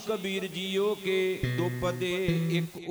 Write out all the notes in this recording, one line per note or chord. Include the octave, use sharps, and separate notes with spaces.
B2
E3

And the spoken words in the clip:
ਕਬੀਰ ਜੀਓ ਕੇ ਦੁਪਦੇ ਇੱਕ